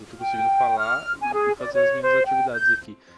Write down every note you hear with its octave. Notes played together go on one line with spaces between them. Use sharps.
G5
F6
G#5
G#4
D5
C#5
C5
G5
G6